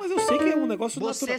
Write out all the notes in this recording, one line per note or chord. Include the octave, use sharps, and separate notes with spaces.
A4
D5
D#4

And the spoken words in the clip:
Mas eu sei que é um negócio Você natural.